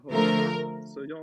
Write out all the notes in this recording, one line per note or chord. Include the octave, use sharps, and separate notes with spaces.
D3 F3 A3 A#4